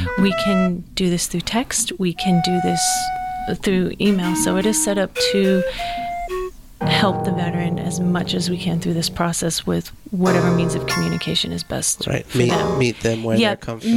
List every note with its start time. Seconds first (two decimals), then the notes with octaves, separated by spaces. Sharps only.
0.06 B4
0.30 E5
2.18 F#5
4.05 G#3
4.22 D#4
4.61 D#4
5.16 B4
5.43 C5
5.78 F5
6.29 F#4
6.81 F#1 A#2 D#3 A#3 B4 G5
10.26 D2 C3 D#3 D#4
10.90 F5 A5 C6 C#6
12.49 D2 G2 G#3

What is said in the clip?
We can do this through text. We can do this through email. So it is set up to help the veteran as much as we can through this process with whatever means of communication is best Right. for Meet, them. meet them where yeah, they're comfortable.